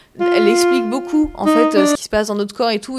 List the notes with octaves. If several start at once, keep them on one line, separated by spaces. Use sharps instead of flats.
F4
D#4
D4